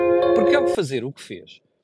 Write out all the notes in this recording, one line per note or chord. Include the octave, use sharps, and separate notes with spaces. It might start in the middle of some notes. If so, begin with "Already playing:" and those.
Already playing: F4 G#4 C5
C#5